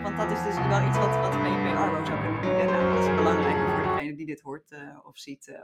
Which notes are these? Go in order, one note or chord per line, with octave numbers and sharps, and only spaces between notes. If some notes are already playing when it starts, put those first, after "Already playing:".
Already playing: E2 E3
F3
C2
A3 B4
G2
D#3
A1
F#3
C5
F#2
A#4
G#4
F3 A4
G#4
D2
G4
F#4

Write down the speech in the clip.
Want dat is dus wel iets wat, wat PNP Arbo zou kunnen bieden. Nou, dat is belangrijker voor degene die dit hoort uh, of ziet.